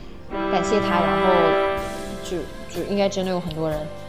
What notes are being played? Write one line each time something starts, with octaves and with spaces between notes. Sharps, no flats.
G3 E4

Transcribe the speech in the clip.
感谢他，然后就就应该真的有很多人